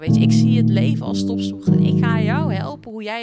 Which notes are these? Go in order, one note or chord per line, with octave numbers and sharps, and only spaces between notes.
A#2 D#3 A3
G2
G#2 D#3 F#3